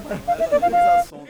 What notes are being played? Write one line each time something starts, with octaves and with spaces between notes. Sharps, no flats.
F5
E5
D5
F5
F5